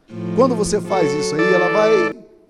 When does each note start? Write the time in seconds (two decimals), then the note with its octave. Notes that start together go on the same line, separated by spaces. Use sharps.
0.12 A2 F3
0.88 F#3 A4
1.39 E3 A4 D5